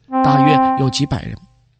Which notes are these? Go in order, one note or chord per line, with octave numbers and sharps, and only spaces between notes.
C4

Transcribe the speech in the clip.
大约有几百人，